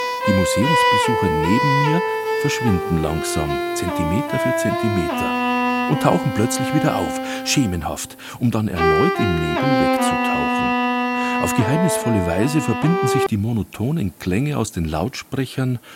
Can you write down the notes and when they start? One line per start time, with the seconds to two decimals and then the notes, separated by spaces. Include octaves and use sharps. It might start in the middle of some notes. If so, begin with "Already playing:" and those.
Already playing: B4
0.23 C5
0.63 B4
1.04 A4
1.45 B4
1.86 A4
2.26 A4
2.67 G4
3.08 F4
3.48 F4
3.89 D4
4.30 E4
4.70 F4
5.11 B3
5.92 C4
8.76 G4
9.17 F4
9.58 C4
9.99 B3
11.62 A3
12.03 A3
12.43 B3
12.83 G4